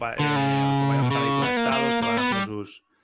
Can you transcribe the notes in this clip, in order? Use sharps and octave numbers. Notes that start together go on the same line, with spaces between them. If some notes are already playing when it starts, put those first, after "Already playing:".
D3
C#3
B2
C#3
B3
A#3
A#3
A#3
B3
G3